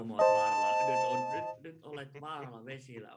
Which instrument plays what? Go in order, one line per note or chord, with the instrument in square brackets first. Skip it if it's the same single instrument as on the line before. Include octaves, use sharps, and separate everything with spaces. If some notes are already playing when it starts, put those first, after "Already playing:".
[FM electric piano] C5 D#5 [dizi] A5